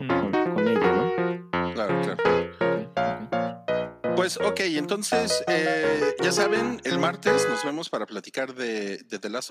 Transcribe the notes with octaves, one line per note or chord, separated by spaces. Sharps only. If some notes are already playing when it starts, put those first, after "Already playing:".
F2 C#4 F4
D#4 F#4
F3
B4
A#4
G#4
F2 F#4 A#4
F3
F2
C#3 F3
A#4
F2 G#4 B4
C#3 F3 A#4 C#5
A#1 C#5 F5
A#2 F3 C#5 F5
A#1 B4 D#5
A#2 F3 B4 D#5
F2 A#4 C#5
F3
F2 D#5 F#5
B4 D#5
F3 D#5 F#5
C#5 F5
C#2 A#4 C#5
G#4 B4
C#3 F3 F#4 A#4
F4 G#4
C#2
C#3 F3
G#1 G#4 B4